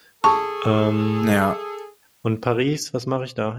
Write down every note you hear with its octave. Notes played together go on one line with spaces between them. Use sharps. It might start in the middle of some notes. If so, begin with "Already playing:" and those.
G#4 A4 A5 C#6